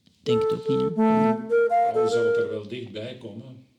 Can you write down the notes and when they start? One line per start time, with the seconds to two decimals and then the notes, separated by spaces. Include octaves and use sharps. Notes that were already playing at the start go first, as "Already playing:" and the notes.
0.27 A4
0.65 A4
0.96 A3
1.50 A#4
1.70 F5
1.95 A4
2.11 A#4